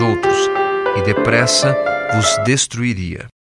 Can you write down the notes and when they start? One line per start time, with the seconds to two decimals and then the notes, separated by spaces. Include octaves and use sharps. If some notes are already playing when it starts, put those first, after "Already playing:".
Already playing: F3 F4
0.23 G4
0.55 G4
0.86 B4
1.16 D3 A3 C5
1.39 E5
1.62 D5
1.86 F5
2.09 F5
2.24 E5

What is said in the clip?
outros, e depressa vos destruiria.